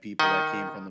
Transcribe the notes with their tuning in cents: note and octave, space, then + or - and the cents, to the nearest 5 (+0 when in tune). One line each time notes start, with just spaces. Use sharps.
D#3 +0 D#5 +30 F#5 +0